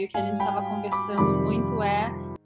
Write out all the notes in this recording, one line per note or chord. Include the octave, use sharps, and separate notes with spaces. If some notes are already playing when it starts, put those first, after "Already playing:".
G#2 G3 F5 G#5
G5 B5
B5 D6
F2 C3 D#3 G3 B5 D6